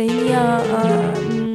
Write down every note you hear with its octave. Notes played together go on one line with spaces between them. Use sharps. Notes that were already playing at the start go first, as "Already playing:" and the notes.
F3 A4
A#4
D3 B4
D3
A#4
G#3 A4
F3 A4
G#4
D3
F#4
D3
F#4